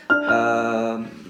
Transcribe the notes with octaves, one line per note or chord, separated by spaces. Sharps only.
D4 F6
F6